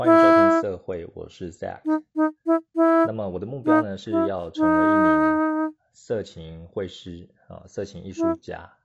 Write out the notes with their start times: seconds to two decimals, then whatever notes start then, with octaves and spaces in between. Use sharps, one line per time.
0.05 E4
1.85 D#4
2.16 D#4
2.46 E4
2.76 E4
3.65 D#4
4.11 E4
4.57 D#4
8.18 E4